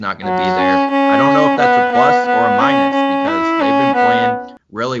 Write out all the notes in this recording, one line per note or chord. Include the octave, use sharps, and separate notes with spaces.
F#3
C#4
C#4
B3
B3
B3
C#4
C#4
E4
C#4
B3